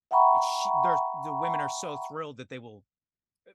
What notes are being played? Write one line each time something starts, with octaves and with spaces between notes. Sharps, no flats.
E5 F#5 G5 A#5 B5 C#6